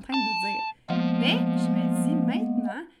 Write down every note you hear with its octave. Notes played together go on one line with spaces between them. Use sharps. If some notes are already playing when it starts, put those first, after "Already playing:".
A5
F3 G#3 A#3 B3